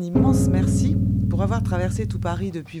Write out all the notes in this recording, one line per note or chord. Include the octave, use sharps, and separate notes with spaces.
A#1 G2 C#3 C4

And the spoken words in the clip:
immense merci pour avoir traversé tout Paris depuis